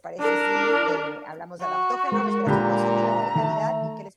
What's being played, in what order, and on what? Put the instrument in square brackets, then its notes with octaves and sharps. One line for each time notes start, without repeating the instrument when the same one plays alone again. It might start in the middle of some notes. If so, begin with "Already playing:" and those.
[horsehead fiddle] D4 A#4
[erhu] F#4
[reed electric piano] G#3 [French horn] A#4
[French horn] A#2 [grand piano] D3 G4 B5 [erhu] A#5
[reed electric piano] D#3 [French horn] A3